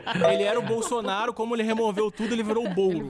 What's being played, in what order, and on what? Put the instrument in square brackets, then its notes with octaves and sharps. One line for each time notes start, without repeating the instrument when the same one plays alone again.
[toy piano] B4 E5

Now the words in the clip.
Ele era o Bolsonaro, como ele removeu tudo, ele virou o Bouro.